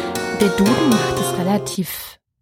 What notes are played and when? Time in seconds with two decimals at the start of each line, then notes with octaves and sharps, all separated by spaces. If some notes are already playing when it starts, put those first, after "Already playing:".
Already playing: F2 D#3 F#3 A#3
0.15 F#4
0.41 A#4
0.66 F2 C3 F3 G#3 G#4
0.92 F#4
1.17 F4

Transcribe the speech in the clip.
Der Duden macht es relativ